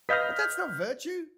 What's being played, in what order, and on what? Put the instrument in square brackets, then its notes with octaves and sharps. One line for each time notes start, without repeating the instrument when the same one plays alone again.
[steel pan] B4 D#5 F5 [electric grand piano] F6 G6 B6